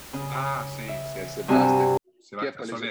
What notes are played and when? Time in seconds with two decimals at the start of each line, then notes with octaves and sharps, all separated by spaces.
0.13 C#3
0.88 E5
1.48 G2 C3 F#4 G#5 E6